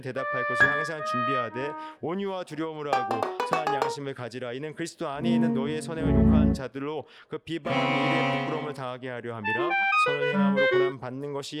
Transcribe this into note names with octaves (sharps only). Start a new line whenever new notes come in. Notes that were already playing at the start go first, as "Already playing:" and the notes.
D5
G#6
D#5
D#4
G4
C4
F#3
B4
F#4
G#4
A#4
C#3 A#3
F#1 C2 E3 F#3 A3 C#4
C#3 B3 C4
A5
F4
G5
D#6
B4
B4
G3
C5
F#4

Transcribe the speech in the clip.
대답할 것을 항상 준비하되 온유와 두려움으로 하고 선한 양심을 가지라 이는 그리스도 안에 있는 너희의 선행을 욕하는 자들로 그 비방하는 일에 부끄러움을 당하게 하려 함이라 선을 행함으로 고난 받는 것이